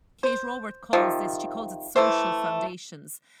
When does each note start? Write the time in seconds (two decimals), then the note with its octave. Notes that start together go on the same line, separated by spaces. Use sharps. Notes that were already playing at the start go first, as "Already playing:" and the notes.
0.23 C5
0.93 C3 D#3 F3
1.96 E3 A3 C5